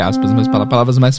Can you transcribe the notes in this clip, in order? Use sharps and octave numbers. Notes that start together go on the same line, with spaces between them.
C4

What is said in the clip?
aspas, mas palavras mais